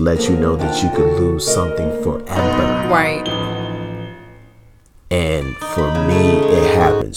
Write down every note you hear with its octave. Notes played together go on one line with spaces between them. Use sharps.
F3 A#3 B3 G#4 A#4
D#3 D4 F4 E5 F#5 G5
C#3 F#4 A4
D2 A#4 D#5
D2 A#3
D1 B1 B3 D#4 C6
A1 F3 G7
D5
D#4
B5
C#3
A3
D#4
G#3
G#2
F#4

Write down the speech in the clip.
let you know that you could lose something forever. Right. And for me it happened